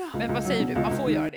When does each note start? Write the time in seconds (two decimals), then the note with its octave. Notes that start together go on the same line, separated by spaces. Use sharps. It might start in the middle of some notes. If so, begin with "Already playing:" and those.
0.14 C#2
0.29 C#2
0.45 F#3
0.60 B2
0.75 C#2
0.91 C#2
1.06 D#3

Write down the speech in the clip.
Men vad säger du, man får göra det?